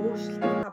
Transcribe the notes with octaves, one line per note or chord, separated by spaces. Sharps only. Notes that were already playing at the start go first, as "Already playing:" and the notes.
Already playing: A#2 F3 G#3
A#2 F3 G#3 C#5 F5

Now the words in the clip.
өөрчлөлтийг та